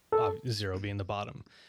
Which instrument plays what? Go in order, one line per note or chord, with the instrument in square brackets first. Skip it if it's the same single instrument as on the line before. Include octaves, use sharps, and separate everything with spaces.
[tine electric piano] A4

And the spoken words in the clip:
uh, 0 being the bottom.